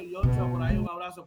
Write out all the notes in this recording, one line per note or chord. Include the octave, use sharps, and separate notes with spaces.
B2
G#3